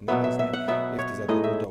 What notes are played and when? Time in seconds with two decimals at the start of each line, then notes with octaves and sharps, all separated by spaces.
0.08 B2 F#3 B3 E5
0.24 E5
0.39 E5
0.53 F#5
0.68 B2 F#3 B3 E5
0.99 C#5
1.28 A2 G#3 D#4 D#5
1.44 E5